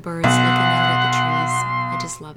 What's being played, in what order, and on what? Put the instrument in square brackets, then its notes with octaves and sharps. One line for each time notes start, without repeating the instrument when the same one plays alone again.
[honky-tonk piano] B1 [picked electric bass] B2 [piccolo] F#5 [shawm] C6